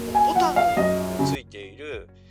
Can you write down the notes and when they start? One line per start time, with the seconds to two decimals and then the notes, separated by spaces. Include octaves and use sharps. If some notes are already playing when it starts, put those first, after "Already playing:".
Already playing: F#2 A#3
0.15 G#5
0.35 F3 F#5
0.56 F5
0.77 F#2 D#5
1.19 C#3